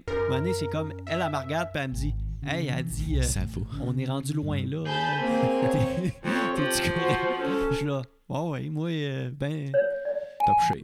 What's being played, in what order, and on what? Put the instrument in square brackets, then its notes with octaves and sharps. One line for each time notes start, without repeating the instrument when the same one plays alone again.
[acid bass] F#2 [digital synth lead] A#4
[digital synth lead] E5
[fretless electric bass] G#1
C#3
E3
A1
C2
A1
C#3
G2
[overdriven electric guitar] G#4 [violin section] A5 B5 G6
[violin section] A#3 [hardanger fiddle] C4
[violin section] C#5
[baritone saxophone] F2 [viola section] C4 C#5
[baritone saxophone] F3 [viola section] G4
[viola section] F#4 C5
C#4 A4
[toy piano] C#5
D5
G#5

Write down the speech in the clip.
À un moment donné, c'est comme. Elle, elle me regarde, puis elle me dit Hey, elle dit. euh, Ça on est rendu loin là. euh, t'es- T'es-tu correct? Je suis là. Bon, ouais, moi, euh, ben. Top shape.